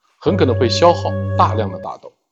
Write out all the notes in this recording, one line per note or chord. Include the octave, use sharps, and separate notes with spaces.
G2 C#5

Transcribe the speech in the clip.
很可能会消耗大量的大豆，